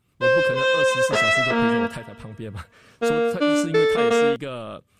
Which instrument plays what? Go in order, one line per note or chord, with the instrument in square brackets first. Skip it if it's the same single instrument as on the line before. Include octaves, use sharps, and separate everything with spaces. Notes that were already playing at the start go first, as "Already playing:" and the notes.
[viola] C5
C5
E5
A#3
[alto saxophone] A#3
D4
A4
A#3
A#3